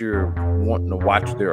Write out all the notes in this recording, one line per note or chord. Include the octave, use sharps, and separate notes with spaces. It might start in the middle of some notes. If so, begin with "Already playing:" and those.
F2
F2
F#2
B2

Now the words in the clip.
you're wanting to watch their